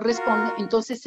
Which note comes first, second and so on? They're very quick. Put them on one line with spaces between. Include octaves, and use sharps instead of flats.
F#4 F4 A#4